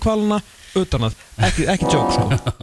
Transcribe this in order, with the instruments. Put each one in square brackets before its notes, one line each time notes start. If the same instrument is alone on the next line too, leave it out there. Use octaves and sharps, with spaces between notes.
[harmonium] E3 F3 G3 B3 C#4 D#4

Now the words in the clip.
kvalana utan að, ekki, ekki joke sko.